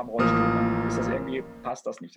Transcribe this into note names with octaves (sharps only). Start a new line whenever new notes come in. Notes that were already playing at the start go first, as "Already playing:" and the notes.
A1 F3 A#3 D#6 F6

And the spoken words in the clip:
am Rollstuhl. Dann ist das irgendwie, passt das nicht.